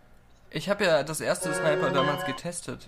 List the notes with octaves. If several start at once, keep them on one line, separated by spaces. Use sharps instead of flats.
F3 F#4 A#4 C#5
F#5 C6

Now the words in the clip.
Ich habe ja das erste Sniper damals getestet.